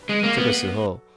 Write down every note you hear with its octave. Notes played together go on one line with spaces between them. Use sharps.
G#3
A#3
B3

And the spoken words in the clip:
这个时候